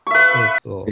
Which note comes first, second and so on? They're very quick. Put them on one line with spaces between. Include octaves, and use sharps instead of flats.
C#6 E5 B4